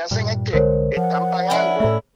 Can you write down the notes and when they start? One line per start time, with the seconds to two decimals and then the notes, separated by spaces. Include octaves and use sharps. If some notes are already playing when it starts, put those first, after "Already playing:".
0.11 G2 A#2
0.53 C2 D3 G#3 A#4 C5 C#5
0.97 F3 F#5
1.50 C#4 D4 E4
1.80 A2 A3 A4 E5